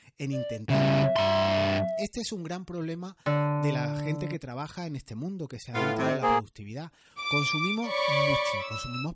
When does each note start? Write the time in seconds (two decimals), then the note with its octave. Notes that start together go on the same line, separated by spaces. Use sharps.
0.32 D5
0.69 C#3 G3 E5
1.17 G2 C6
3.26 D3
5.74 A2 B3 F4
5.99 C3
6.23 A#3 C4 G#4
7.18 D6
7.86 C#5 D5 B5 C#6 D6
8.63 E6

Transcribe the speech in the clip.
en intentarlo. Este es un gran problema de la gente que trabaja en este mundo, que se adentra en la productividad. Consumimos mucho, consumimos